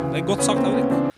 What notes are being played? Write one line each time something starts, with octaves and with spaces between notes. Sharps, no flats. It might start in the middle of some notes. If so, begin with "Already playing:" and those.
Already playing: D2 C#3 E3
B3 C#4
A#3 C4
B3 C#4
C#3 E3 C4 D4